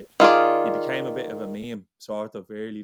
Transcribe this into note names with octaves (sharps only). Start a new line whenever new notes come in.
D#3 F4 G#4 D5